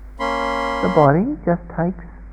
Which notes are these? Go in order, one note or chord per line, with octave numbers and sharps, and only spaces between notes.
A#3 C#4 B5 C6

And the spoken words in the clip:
the body just takes